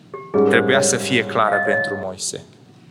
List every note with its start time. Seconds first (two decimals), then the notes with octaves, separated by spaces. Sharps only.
0.14 G4
0.34 G#2 G3 C#4 G#4
0.47 A#4
0.54 C5
0.73 C#5
1.47 F5
1.53 D#5
1.65 C#5
1.73 D#5